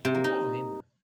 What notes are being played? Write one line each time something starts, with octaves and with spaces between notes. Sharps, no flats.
C3
A#3
D#4